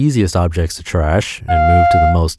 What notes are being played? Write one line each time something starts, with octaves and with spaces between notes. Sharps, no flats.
F5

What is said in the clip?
easiest objects to trash and move to the most